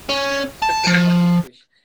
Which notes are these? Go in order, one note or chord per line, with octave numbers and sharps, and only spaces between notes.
C#4
A5
F3